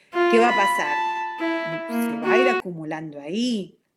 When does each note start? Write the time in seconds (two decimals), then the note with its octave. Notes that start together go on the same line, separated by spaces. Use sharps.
0.14 F4
0.49 B5
0.84 A5
1.40 E4
1.90 A#3
2.23 F#4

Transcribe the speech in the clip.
¿qué va a pasar? se va a ir acumulando ahí,